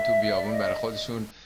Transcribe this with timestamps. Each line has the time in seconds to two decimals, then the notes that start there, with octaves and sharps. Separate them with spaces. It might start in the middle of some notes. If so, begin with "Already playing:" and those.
Already playing: E5
0.36 D5
0.53 D#5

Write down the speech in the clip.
تو بیابون برای خودشون